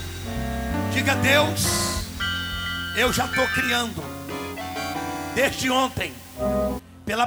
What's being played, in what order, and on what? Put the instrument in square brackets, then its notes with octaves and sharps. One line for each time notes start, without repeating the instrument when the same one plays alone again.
[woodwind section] F#3 A3 A#3
[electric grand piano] D4
[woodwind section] G2 B3
[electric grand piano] G#1 F4 B6 [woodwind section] E3 G#3
[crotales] D6 F6 G6 B6 F#7 G7
B6
E6
G6 A6 C#7 D7
D#6 G6 A6 D#7 E7
[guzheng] C#3 F#5 [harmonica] F4
[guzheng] F#2 D#4 C6 [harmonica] F4 B4 D5 [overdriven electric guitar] G#4
[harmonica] A3 [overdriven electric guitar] E5 F#5
[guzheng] D3 [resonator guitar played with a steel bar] A3 [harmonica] C#5 F5 G5
[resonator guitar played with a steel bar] E3 G5 [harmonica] A#3 D4 B4 [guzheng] F#4
[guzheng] G4
[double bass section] C2 G#3 B3 [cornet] D#5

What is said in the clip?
Diga Deus, eu já estou criando, desde ontem, pela